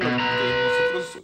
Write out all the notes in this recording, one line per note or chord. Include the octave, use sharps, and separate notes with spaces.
B2
B4 A#5